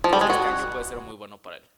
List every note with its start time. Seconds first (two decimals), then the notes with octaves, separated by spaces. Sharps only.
0.04 F3
0.13 G3
0.21 G#3
0.30 F#4